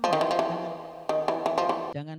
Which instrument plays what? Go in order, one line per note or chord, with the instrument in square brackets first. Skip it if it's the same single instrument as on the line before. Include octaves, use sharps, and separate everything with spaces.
[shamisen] F3
D#3
E3
F3
E3
D#3
E3
E3
F3
E3